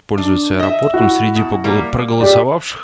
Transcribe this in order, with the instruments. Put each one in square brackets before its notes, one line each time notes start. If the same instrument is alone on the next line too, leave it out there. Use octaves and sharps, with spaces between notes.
[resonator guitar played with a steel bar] D4
D#5 E5
[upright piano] E4 F#4
[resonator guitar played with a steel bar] B2
G3 A#3
[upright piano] G4 D5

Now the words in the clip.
пользуется аэропортом, среди проголосовавших,